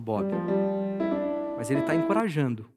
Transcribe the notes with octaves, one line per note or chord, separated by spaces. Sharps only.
G3
F3
G3
E4
D4
E4
E4